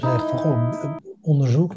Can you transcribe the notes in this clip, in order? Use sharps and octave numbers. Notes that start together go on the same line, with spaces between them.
D#4 E4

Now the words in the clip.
te zeggen van goh, onderzoek